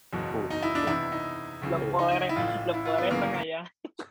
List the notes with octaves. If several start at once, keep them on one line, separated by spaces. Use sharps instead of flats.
F#1 E2 B2 F#3
D#4
E4
D4
E2 C3 E3 E4
D#4
C#2 C#3 E3
D#4
D#4
E4
A1 A2 E3 F4
E4
F4
B3
G1 F#2 C#3 E3 A#3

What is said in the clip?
Full, full. los Eh. poderes, los poderes están allá.